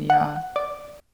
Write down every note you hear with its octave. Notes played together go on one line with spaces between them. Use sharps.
F#5
D5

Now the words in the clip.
ja.